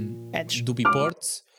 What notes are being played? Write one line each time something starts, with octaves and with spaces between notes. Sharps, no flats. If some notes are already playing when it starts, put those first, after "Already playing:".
Already playing: A#2 F3
D6 F6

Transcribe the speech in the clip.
Edge. do Biport,